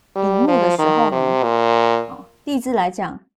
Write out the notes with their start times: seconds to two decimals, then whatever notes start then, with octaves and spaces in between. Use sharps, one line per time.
0.16 G3
0.48 F3
0.79 D#3
1.12 C3
1.43 A#2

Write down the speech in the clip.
寅木的时候呢？啊，地支来讲，